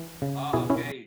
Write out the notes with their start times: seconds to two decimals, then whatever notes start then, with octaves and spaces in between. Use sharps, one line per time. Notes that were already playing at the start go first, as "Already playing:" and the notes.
Already playing: E3
0.22 C#3
0.53 B2 E4 G#4
0.70 C#4 E4